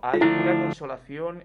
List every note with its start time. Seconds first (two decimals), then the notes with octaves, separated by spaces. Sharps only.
0.14 F4
0.21 D3 F3 A3 D4 E4